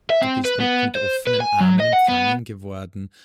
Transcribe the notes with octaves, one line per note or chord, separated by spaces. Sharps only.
E5
C4
B4
B3
C5
B4
G#5
F#3
D#5
F#5
B3